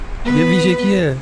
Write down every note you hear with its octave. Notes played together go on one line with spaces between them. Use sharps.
B3 B4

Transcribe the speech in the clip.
یه ویژگیه.